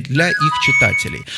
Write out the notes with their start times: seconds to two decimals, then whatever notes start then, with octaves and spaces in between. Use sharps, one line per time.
0.17 F#6
0.28 G#6
0.40 D#6
0.51 B5
0.63 C#7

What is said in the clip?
для их читателей.